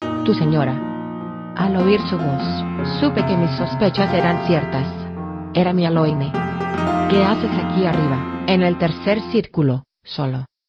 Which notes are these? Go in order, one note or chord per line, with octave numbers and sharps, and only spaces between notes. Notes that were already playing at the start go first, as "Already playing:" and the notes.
A#2 D#4
A#2
F3
F3
F2 F4
C4
F2
F4
F2
C#3
C3
C3
F2 G4
F4
G4
F2
F2
D#3
F2
C3
F2 G4
G4
F2 D#4
F4
F2 D#4
F2
F3 C4
F3
F3
F3